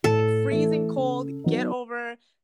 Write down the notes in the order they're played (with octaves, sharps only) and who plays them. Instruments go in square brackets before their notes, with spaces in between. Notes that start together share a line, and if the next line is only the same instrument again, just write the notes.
[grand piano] A2 [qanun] A4
[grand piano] E3 A3
C#3
F#3 B3 D#4